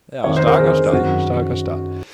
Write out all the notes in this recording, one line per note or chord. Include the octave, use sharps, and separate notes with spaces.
F2 D#3 C#5
C5
A#4
G#4
F#2 D#3 F#4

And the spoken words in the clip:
Ja, Starker ja, Start. Starker. Start.